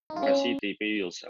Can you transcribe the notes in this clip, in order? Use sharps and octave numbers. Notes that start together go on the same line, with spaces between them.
D#4
F4
C#4